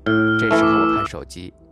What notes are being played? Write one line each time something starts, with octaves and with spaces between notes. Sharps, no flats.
A2 F6
F6
E3 A3 E6
D6
E6